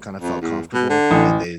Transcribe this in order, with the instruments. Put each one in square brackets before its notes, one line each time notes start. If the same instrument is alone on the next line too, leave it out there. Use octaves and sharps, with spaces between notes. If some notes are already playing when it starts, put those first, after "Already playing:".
[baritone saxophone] F2
E2
B2
D3
[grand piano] A1